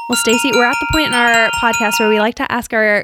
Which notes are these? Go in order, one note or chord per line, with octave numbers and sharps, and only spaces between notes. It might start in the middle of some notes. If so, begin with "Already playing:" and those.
Already playing: A#5
F6 F7
F7
A#5 D#7
F6 D7
A#5 D#7
F6 F7
A#5 G7
D#7
F6 F7
A#5 F7
F6 D#7
A#5 F7